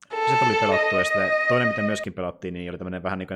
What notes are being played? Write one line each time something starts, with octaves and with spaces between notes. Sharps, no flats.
A4
D#5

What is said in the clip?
se tuli pelattua, ja sitten toinen, mitä myöskin pelattiin, niin oli tämmöinen vähän niin kuin